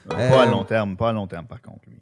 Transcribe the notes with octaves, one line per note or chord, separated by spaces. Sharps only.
B4
A#4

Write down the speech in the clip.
Euh, pas à euh, long terme, pas à long terme par contre.